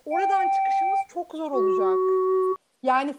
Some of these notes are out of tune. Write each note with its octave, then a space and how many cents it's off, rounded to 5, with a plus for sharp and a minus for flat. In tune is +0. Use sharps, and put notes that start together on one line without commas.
G5 -10
F#4 +25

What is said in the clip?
oradan çıkışımız çok zor olacak. Yani